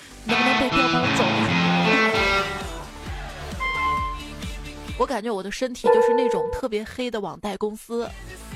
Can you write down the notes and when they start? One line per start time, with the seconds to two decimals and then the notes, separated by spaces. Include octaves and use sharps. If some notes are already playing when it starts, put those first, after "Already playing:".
0.29 A3 B3
0.72 E3
1.03 A2 C#3
1.48 F2
1.84 A3
2.14 G3
3.59 C6
5.84 A#4 B4 A5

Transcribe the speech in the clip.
能不能被调包走呀？我感觉我的身体就是那种特别黑的网贷公司。